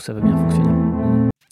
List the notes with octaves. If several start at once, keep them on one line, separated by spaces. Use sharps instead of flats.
E2 E3 A3 C4
A#2 A3 C4